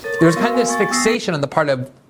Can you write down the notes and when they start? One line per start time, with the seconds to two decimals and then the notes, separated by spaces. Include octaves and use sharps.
0.04 A4 A#4 C#5 A6
0.19 C6 C#6 A#6
0.36 A#3 B3 F#4 A#4 F5
0.54 G#5
0.68 G#5 C#6 A6
0.89 B3 G5 D#6 E6 A#6 C7